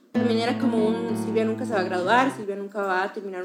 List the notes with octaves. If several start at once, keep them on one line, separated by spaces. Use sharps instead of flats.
A2 B3
A2
A#3
F#3
A2
A2
F#3
C3